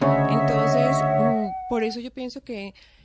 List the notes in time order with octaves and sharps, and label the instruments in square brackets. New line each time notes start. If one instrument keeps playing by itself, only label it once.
[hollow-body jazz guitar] D2 C#3 [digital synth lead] C#5 [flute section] D#5 E5 [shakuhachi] F#5